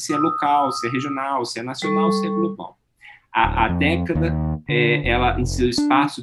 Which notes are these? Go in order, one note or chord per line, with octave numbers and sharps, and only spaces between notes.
D#6 E6
G3 A4 C#6
D1
F2
D#2
D3
F1
D4